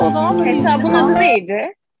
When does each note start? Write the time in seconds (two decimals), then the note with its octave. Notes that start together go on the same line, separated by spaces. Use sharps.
0.01 A2 G5
0.30 F3 A3
0.58 A2
0.87 F3 A3
1.16 F5